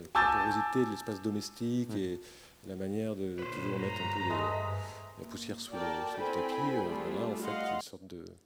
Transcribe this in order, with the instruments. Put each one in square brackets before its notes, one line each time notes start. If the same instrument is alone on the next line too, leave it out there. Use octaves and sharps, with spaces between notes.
[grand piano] G#5 A5 D6 E6 G6 A6
[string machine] A#2 D3 [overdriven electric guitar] B4 C5
[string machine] G2 B6 [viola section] A#5
[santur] G#3 A3 E5
[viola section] A#3
F#4 A#4 D5 G5 A5
C4 E4 A4 G5 G#5 B5
G3 A3 D4 F4 G#4
D#5 F5 F#5 C6